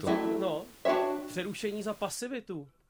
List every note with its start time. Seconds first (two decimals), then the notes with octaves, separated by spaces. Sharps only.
0.07 F#3 A3 E4
0.85 D4 F#4 C#5 E5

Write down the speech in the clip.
Protože, no, přerušení za pasivitu.